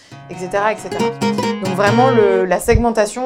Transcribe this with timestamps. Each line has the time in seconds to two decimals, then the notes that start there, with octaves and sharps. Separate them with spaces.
0.12 C#3
0.33 F#3
0.55 F#3
0.78 C#3
0.91 G#4
0.99 C#3 A#3 A#4
1.21 G#3 A#3 A#4
1.38 B4
1.43 G#3 A#3 A#4
1.65 C#3 G#3 G#4
1.87 B2 A#3 A#4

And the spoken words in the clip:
etc., etc. Donc vraiment la segmentation,